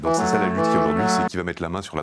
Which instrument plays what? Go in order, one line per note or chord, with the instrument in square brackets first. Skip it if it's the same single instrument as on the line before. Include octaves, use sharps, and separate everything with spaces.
[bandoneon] E3
[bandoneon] F#3 [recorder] A3
[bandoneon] E3
F#3